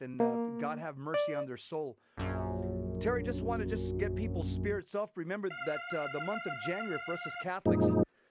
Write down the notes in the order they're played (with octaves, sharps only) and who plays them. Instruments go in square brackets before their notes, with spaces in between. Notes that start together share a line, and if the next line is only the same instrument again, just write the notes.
[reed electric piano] A#3
D5
[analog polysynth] A#1 F#2
[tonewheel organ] F5
F#2 A#2 F3 G#3 D#4